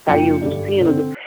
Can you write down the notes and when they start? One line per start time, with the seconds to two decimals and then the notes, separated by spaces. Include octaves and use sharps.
0.07 F#1 F3 G5 C#7
0.41 G2 D3 G4
0.81 D3 C4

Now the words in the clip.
saiu do Sínodo